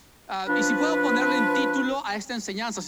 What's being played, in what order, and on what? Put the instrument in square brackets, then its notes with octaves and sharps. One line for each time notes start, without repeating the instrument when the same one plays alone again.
[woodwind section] F3 D4 B4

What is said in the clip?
Uh, y si puedo ponerle un título a esta enseñanza, si